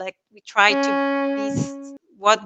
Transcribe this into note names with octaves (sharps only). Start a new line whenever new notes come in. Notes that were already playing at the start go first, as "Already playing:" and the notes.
C#4